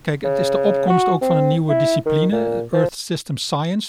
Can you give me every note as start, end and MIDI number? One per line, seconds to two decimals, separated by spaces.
0.24 0.88 49
0.90 1.14 66
1.21 1.53 60
1.69 1.96 64
2.06 2.24 51
2.32 2.61 46
2.73 2.86 53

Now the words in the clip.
Kijk, het is de opkomst ook van een nieuwe discipline, Earth System Science.